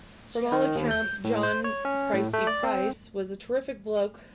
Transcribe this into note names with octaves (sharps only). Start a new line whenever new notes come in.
D#3
D#2
G6
A2
C5
C#5
C#4
A2
A3
D5
C4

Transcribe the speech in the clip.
from all accounts, boy. John Pricey Price was a terrific bloke.